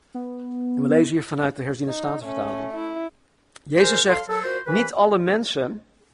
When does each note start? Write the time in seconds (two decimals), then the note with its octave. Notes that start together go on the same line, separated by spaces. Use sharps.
0.14 B3
1.88 D#4
2.23 A3 C#4
2.73 E4
3.79 G#4 A#4 C5
4.08 A4 F5 C6
4.27 D#2 F#3 A4
4.43 A#2 F#4 C5
4.66 C2 E3 B4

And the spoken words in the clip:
En we lezen hier vanuit de herziene statenvertaling. Jezus zegt, niet alle mensen